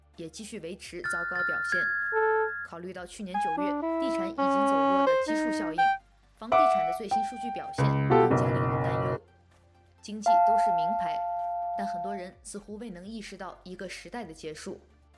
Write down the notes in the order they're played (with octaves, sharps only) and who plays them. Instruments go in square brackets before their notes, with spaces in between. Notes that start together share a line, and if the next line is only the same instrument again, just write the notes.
[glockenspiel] F6 F#6 A6
F6 A6
G#6
[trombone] A4
[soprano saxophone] G#5
D4
E4
C#4
C5
D#4
G5
[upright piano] E5 F#5 D6
G5
C#2
B2 F4 G4 A4
F#1 B1
[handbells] F5 A5